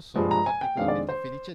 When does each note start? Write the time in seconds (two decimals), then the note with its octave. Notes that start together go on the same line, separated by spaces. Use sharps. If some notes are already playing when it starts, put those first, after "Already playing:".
0.15 G2 F3 G#3
0.31 A#5
0.46 G#5
0.61 G5
0.77 F2 D#3 G#3 D4 F5
0.88 D5
1.09 C5